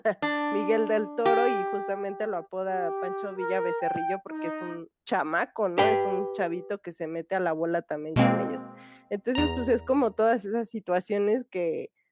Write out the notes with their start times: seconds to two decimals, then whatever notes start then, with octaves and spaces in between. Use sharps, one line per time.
0.22 D4
1.26 G4
2.69 G4
3.38 A#4
3.81 G5
4.30 D#4
5.78 G4 B4 G5
8.16 B2 G#3 A#3 C4
9.35 E2 A#5